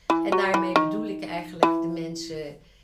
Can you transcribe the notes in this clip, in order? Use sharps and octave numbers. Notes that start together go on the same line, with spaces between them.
E3
F#3
E3
D#3
E3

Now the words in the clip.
En daarmee bedoel ik eigenlijk de mensen